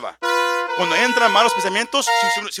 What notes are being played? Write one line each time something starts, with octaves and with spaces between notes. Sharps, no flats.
F4 B4
A#4 B4
A#4 F5 A#5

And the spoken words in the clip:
va. Cuando entran malos pensamientos, si,